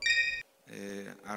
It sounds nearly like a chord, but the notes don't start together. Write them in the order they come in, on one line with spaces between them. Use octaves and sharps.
D7 A#6 D#7